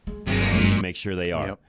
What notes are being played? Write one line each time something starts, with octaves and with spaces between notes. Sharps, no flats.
G#3
G1 C3 F#3 G#3
G2 A#3
G2 A#2 G#3